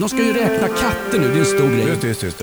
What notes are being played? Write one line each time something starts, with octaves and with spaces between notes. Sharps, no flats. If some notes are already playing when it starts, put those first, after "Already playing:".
C4
A3
F3
G3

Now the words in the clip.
De ska ju räkna katter nu, det är en stor grej. Just just just.